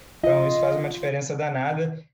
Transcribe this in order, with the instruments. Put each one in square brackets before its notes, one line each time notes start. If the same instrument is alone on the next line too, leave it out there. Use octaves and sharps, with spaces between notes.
[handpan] F4 [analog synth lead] D#5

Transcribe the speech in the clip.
então isso faz uma diferença danada.